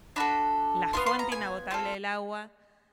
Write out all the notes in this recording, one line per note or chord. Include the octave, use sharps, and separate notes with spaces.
D4 F#4 A4 B5
B3 D4 F4 C6
C6
A#5
G#5
C4 F4 A4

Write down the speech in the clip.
la fuente inagotable del agua